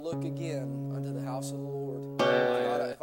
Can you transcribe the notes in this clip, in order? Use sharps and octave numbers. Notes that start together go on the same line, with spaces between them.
C#3
B2 C#4 G4 G5